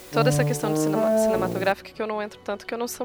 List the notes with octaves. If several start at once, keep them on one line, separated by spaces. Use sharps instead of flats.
D3
D#3
A3
A#1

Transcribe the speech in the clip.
toda essa questão de cinema, cinematográfica que eu não entro tanto, que eu não sou